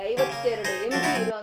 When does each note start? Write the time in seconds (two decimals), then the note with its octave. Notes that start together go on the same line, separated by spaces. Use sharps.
0.17 D#2 D3 C#4 D6
0.30 C#3 A#3
0.65 D#4 G#4 C5 D#5
0.91 F3 D4 F#4 A4
1.03 D3 A3 D#4 E4 F#4 A4
1.15 B1 C4 G#5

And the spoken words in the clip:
ಐವತ್ತೆರಡು ಎಂ ಜಿ